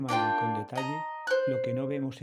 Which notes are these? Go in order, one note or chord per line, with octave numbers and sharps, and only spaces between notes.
A#3 D4 F4 G5
D#5 A#5
C5 F#6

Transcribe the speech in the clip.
mano y con detalle lo que no vemos